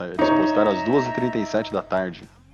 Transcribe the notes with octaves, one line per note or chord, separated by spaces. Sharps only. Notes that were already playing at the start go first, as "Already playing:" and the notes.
D#4 C#5 E5 A#5